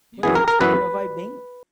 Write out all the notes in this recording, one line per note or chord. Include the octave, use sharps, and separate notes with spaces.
F#2 E3 B3 G#4
A#4
A#4
F#2 E3 B3 B4